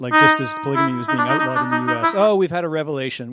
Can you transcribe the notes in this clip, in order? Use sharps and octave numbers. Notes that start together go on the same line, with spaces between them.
D#4
E4
D#4
D4
D#4
D#4
D4
D#4
D#4
E4